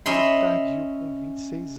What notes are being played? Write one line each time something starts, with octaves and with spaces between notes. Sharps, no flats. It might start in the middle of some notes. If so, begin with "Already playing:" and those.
C#4 D#5 E5 B5 C6